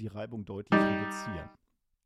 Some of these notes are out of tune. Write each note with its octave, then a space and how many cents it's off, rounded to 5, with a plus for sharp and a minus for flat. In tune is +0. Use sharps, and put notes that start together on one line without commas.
G3 +0 D#4 +5